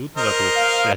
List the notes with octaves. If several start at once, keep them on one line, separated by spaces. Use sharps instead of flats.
A#4 C5 D#5
F5